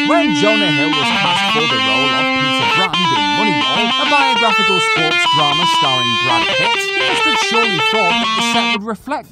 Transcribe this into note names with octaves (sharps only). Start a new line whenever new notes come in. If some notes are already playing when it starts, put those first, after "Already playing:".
Already playing: D4
C4
A#3
F3
G3
F3
G3
A3
A#3
C4
A#4
A4
F4
E4
D4
C4
A#3
C4
D4
A#4
A#4
A4
F4
F4
E4
F4
F4
E4
E4
F4
E4
G4
D5
C5
A#4
G4
C5
A#4
A4
A4
G4
A4
G4
A4
A4
A#3
A3
A#3
A#3